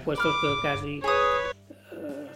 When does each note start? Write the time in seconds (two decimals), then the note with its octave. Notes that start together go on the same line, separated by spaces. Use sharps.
0.17 B5 D6 F6
1.04 G#4 B4 C#5 D#6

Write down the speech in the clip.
puestos que uh,